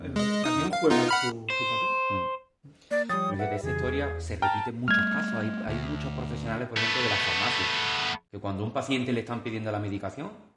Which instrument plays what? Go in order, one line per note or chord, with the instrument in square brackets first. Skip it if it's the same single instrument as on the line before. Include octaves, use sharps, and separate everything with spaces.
[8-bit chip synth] G#3 D#5
D#4 D#6
F5
B3 D#4 F4
F#5 B5 F6
[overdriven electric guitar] C5
[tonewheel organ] A#3 [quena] D5
[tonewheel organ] F3 C#5 G5 [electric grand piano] G3 A6 [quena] D#6
[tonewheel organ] B4 E5 [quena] F#5
[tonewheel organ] F2 C#3 E3 [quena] G#4
[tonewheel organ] E2
[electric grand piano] G5 A#5 F6 [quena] A5
[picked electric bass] G3 A3 [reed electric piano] F6 G#6
[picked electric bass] D2
[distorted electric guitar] A3 B3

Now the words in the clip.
Eh, también juegan su, su papel. Mm. Pero fíjate, esta historia se repite en muchos casos. Hay, hay muchos profesionales, por ejemplo, de la farmacia que cuando un paciente le están pidiendo la medicación,